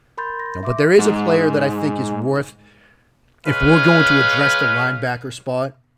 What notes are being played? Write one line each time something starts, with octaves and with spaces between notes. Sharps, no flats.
A#4 B5 C6 G6 A6
A#6
E5 C6 D6
G#2
G#3 B4 C#5 F5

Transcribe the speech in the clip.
No, but there is a player that I think is worth, if we're going to address the linebacker spot,